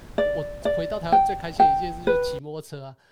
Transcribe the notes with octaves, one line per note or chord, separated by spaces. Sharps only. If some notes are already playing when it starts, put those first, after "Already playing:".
D5
D5
G5
G5
B4